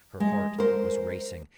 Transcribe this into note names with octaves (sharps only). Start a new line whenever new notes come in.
G#3
A#4 C5